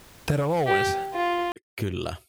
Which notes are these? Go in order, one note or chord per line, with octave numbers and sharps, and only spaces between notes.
G4
F4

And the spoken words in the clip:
Terrell Owens. Kyllä.